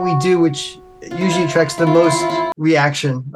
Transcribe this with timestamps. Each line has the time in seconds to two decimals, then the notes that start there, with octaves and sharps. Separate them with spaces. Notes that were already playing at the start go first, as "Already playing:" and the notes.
Already playing: F#4
1.11 F4
1.21 E4
1.32 F4
1.78 E4
1.87 F4
1.95 E4
2.04 F4
2.12 E4
2.21 F4
2.30 E4